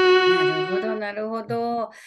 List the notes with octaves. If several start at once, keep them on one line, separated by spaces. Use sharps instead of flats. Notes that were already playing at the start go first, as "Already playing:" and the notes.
Already playing: F#4